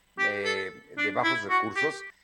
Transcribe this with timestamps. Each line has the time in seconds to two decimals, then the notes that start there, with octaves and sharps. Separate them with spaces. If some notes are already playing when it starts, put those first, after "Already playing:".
0.18 G4
0.44 A4
0.98 D4
1.24 E4
1.49 F#4
1.76 G4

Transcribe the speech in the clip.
eh, de bajos recursos,